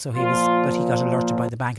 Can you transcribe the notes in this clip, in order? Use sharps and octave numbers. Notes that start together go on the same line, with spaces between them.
A#2 F3 F4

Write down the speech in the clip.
So he was, but he got alerted by the bank.